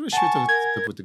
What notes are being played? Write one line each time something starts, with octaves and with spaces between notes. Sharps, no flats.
F#5 G#5 A5 C#6
A#4 G#6